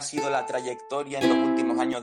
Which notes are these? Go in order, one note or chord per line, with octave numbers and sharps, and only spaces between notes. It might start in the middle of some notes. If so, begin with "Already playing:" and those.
A4
C4 E4 G4 G#5